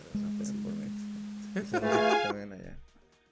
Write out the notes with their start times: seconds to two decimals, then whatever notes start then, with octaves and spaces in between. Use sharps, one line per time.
0.14 G#3
1.81 E3 A3 F4 G#4 F5 G#5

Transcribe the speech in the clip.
No, pues, sí, saludcita también allá.